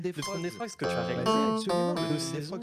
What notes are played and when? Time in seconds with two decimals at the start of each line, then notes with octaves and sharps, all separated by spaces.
0.22 C6
0.84 F2
1.26 A3
1.70 F3
1.97 E3